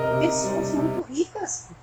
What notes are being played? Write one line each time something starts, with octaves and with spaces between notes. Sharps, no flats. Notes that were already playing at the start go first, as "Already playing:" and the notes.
Already playing: C3 A#4 D#5
C3
D#4
G3
C3
C3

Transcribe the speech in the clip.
pessoas muito ricas